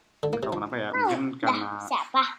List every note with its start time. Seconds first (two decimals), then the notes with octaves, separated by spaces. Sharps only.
0.23 D3
0.33 A#3
0.43 C3
0.53 F3